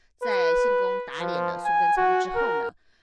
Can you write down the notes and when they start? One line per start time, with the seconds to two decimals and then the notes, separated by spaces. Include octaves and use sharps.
0.24 B4
1.20 F3
1.65 G#5
1.97 F#4
2.36 A#4